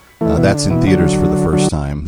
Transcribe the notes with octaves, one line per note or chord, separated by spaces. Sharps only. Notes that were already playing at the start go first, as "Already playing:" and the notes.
E3 A3
B2 E3
D3
B2 E3
D3 F#3
D3 F#3